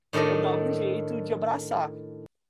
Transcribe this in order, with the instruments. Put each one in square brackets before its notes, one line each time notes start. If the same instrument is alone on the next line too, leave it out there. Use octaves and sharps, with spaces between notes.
[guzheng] A2 D#3 D4 A4 D#5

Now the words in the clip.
eu dava um jeito de abraçar.